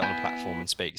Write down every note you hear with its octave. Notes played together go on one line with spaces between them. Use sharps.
B3 E4 G#5 G6